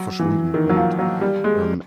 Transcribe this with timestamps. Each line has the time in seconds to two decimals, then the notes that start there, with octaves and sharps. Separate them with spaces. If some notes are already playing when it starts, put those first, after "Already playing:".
Already playing: F#3
0.19 E3
0.54 D#3
0.70 F#3
0.76 F3
0.99 F#3
1.21 G3
1.44 G#3